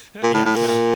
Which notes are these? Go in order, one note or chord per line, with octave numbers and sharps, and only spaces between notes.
A#2
A2
A2
A#2
A#2